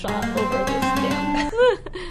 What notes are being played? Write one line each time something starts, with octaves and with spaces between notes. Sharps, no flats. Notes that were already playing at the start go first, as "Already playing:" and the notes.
G#3
A#3
C4
C4
C#4
C4
C#4
D4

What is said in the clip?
shot over this dam.